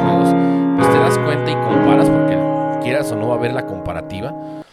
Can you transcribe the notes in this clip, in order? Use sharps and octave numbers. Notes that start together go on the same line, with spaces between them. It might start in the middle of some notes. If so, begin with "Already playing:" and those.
Already playing: C#3 F3 A#3
B2 G#3 B3
D#3 G#3 C#4